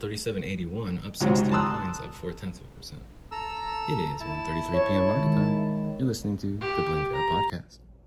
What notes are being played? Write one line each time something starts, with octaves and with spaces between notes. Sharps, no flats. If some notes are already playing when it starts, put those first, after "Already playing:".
C#2 G#2 C3 F#3
A5 A#5 C6 D#6 E6 F#6
A4 A#5 E6
E4 A5
C#5
D#3 G#3
G4
A#5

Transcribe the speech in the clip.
37.81, up 16 points, up four tenths of a percent. It is 1.33 p.m. market time. You're listening to the Bling Viera podcast.